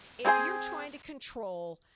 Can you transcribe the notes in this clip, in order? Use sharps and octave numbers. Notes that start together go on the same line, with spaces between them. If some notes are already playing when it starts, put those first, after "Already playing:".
C4 D#4 G#4 C5 G#5